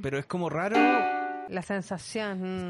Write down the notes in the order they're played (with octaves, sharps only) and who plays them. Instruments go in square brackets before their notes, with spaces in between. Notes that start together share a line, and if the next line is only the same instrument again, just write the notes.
[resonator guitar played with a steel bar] D4 F#4 G4 F#5 G#5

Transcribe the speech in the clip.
Pero es como raro La sensación.